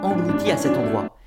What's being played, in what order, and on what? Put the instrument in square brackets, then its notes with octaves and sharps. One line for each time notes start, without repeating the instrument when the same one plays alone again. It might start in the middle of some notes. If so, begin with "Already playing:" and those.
Already playing: [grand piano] G#3 D4
G#2 D4
G#2 D4
E3 C#4
F#3 D4
A3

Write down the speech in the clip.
englouti à cet endroit,